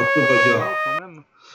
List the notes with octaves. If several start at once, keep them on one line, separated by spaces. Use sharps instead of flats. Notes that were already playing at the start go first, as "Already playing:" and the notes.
Already playing: C#5
D#5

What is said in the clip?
Un peu bagarre. quand même.